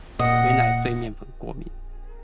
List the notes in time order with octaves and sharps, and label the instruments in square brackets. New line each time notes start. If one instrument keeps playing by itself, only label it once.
[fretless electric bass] A#2 [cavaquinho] D#5 [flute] F#5